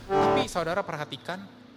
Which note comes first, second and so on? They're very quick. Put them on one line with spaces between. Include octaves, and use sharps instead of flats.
G3 D3 A2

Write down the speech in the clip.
Tapi saudara perhatikan,